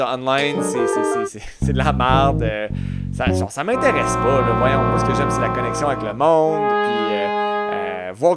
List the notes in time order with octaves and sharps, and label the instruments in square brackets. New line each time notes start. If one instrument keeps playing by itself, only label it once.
[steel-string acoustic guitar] A4 A#4 D#5
[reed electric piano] F#3 D4 [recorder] G#3
[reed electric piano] F4 B4 [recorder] G4
[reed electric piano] D#4 A5
F5 D6
[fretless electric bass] C2
A1 D#3
F#1
F#2 F#3
[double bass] A#1 [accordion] D#3 A3 [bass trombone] F#3 [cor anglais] C4
[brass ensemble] G#3 G#4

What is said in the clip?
online, c'est, de la merde. Euh, ça, genre, ça m'intéresse pas. Là. Voyons, moi, ce que j'aime, c'est la connexion avec le monde, puis euh, euh, voir